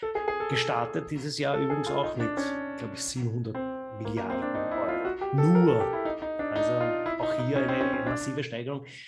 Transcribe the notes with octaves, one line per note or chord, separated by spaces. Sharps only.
A4
G#4
G#4
A4
A4
A4
G#4
F4
D#4
D4
C#4
C4
A#3
A#3
C4
D4
D#4
E4
F4
F#4
G4
A4
A#4
A4
G4
E4
D#4
D#4
D4
D#4
F4
E4
D#4
D#4
C#4
C4
C#4
C#4
D4